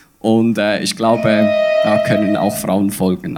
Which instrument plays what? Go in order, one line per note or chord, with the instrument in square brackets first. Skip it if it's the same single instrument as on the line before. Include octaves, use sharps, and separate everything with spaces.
[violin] D#5 E5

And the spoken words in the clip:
und äh, ich glaube, da können auch Frauen folgen.